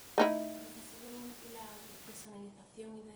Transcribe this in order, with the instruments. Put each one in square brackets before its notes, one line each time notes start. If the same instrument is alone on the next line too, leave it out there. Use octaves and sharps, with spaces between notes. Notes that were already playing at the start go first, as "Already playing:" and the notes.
[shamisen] A3 D#4 E4